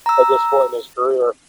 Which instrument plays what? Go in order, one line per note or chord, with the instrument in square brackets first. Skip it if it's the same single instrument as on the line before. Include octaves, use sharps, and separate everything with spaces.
[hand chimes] A#5 E6